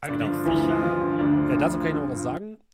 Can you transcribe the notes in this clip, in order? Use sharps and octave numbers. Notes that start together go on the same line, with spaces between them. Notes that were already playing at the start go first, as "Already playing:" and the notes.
G2 D3 D4
F3
D2 E3 E4
F3
E3 F3 F4
G2
D2 D3 D4
F3
D2
F3
G2
F3